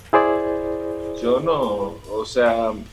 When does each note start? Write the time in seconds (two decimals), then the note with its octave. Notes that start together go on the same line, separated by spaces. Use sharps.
0.13 E4 G#4 C5 D5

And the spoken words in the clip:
Yo no, o sea,